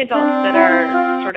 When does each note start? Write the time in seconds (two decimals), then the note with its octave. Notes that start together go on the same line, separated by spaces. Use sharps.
0.13 C4 D4
0.54 E4
0.93 F4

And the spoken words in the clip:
adults that are sort